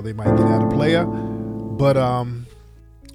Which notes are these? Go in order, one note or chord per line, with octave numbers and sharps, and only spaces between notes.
C#2 A2 F3 C4 D4